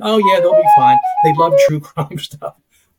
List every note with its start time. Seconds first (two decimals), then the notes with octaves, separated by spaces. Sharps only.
0.22 B5
0.36 C5
0.50 D#5
0.65 G#5
0.81 G#5
1.03 F#5
1.16 G#5
1.37 B5
1.51 C#5